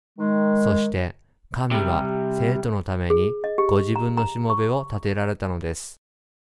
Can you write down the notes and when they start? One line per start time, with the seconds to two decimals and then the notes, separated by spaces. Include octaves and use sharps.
0.19 D#3 G#3
1.72 C3 G3
3.10 G#4
3.44 D#5
3.58 G4
3.96 A#5
4.17 A#5
4.50 C#6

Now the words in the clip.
そして神は生徒のためにご自分のしもべを立てられたのです。